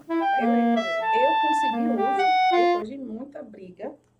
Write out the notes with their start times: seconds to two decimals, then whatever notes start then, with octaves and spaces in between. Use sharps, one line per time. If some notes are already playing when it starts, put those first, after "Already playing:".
0.09 E4
0.21 G5
0.41 A#3
0.77 E5
1.02 A5
1.72 A#3
1.96 G4
2.19 F#5
2.52 F4